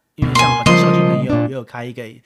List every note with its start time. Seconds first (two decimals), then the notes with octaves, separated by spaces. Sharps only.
0.22 D2 G2 B2
0.35 A#3 G#5 C6
0.66 C#3 F3 G3 G#3 A#3 D#5 C6
1.30 A#2 D4